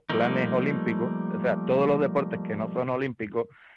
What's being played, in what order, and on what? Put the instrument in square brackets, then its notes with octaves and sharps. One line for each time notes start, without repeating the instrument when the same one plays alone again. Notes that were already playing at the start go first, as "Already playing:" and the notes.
[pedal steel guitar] F3 G3 A3 A#3 D#4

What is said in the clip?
planes olímpicos, o sea, todos los deportes que no son olímpicos,